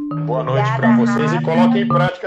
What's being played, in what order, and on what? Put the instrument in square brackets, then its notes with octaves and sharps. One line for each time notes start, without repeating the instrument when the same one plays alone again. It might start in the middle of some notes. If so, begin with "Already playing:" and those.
Already playing: [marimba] D4
D#3
C3
A#3
D#3
A#3
D3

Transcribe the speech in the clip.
Boa obrigada, noite para vocês Rafa. e coloquem em prática